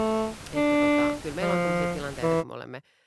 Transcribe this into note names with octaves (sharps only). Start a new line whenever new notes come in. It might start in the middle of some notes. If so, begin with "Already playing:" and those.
Already playing: A3
D4
F3
E3